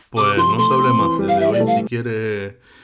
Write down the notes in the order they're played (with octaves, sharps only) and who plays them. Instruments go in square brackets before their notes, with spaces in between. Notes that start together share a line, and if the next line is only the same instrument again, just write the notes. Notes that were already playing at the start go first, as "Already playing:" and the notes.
[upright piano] C3 [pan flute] D6
[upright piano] F3 [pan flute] C6
[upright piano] A3 [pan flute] C6
[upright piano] C4
E3
G3
[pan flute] F5
[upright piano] E3 [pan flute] E5
[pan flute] D5
[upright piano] A3
[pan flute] F5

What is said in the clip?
Pues no se hable más. Desde hoy, si quieres,